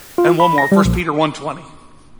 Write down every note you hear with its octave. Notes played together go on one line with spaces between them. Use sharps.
F4
B5
A#6
G3
A#1